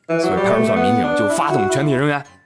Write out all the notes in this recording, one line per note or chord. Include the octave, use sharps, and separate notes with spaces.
E3
F#3
G3
A3
A3
B3
D4
E4
F#4
E4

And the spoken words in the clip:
所以派出所民警就发动全体人员，